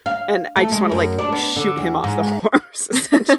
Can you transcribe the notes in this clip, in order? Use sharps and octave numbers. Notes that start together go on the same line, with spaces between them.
F5
A3
G#3
F#2
D4
B3
D3
E2
G#2